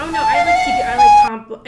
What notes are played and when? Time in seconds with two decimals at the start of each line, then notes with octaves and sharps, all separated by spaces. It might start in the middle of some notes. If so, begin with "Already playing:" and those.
0.13 A5
0.34 F5
0.46 F5
0.55 F#5
0.98 G#5